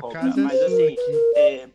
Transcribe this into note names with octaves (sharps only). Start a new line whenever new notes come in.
C4
C#4
C5
A#4
B4
A#4
D5